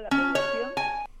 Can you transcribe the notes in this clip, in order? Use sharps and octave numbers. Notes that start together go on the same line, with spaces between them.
C#4
C#5
G#5